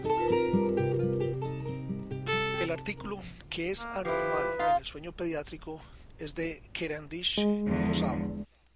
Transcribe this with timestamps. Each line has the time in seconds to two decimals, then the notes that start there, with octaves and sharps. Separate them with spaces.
0.18 F4 A#4 B4
2.27 A4
3.79 A#3
4.05 F3 E4 G4 B4
4.59 D#4 F4 F5
7.38 G#3
7.67 E2 D3 F3